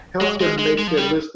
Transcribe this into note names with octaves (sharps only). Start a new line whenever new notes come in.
G#3
G#3
G#3
G#3
F3
G3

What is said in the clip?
help them make their list